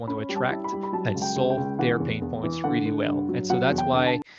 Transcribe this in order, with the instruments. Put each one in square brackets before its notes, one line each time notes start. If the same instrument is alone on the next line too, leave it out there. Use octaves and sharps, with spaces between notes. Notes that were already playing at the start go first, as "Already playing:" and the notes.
[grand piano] C#4 B5
G3
A5
E4
B5
G3
B5
F#3 A5
C#2
G5
C#2
G5
C#2
E3 F#5
E2
E2
E3
D3 F#5
D3
G2
F#3
F#3 F#5
E2
G5
D3
A5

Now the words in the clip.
want to attract and solve their pain points really well. And so that's why